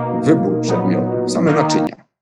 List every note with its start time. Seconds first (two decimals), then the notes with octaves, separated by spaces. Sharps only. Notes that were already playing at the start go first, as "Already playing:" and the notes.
Already playing: B2 A#3 D#4
0.68 A#2 F#3 B3 D#4
1.47 D#3 A#3 D#4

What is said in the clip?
Wybór przedmiotów, same naczynia,